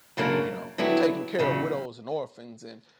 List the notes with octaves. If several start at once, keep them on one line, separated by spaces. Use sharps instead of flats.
F#2 C#3 F#3 A#3 D4
D3 F#3 B3 E4 G4
E2 C#3 F#3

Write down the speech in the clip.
you know, taking care of widows and orphans, and